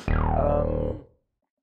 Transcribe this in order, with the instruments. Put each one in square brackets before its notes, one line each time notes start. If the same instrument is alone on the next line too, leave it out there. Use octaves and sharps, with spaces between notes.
[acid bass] D#1